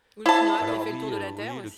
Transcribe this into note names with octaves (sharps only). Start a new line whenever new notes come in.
E4 A5